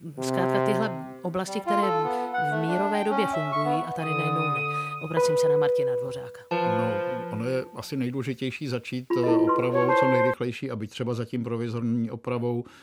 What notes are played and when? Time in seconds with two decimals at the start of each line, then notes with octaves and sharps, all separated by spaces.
0.18 C3
1.47 G3
1.66 F4
1.82 A4
2.04 B3
2.34 F#5
2.51 A3
2.68 D4
2.94 G5
3.10 C#4
3.33 E5
3.52 C#6
3.65 B3
4.01 D3 D#6
5.17 B4
6.51 F3 B4 A5
9.10 F4 B5
9.24 E4 A4 D#5
9.47 B4 C6
9.72 C#5
9.89 C5 A5